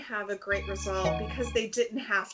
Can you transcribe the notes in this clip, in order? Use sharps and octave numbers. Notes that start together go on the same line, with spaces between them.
D2 G#5 C#6
E3 D#5 F#5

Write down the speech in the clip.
have a great result because they didn't have